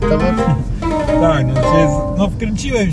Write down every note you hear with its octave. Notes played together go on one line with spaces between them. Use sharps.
G#3 A#3
A3 B3
A#3 C4
E4
D#4
D4
C#4 D#4
D#4
C4 D4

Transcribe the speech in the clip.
temat? Tak, no, się, no wkręciłem